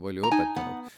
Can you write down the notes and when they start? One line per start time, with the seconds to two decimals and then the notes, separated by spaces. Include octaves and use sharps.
0.23 A#5
0.31 D#4 G#5
0.56 B3 F#5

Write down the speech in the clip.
palju õpetanud.